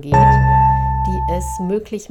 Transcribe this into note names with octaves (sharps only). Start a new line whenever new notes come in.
C2 A5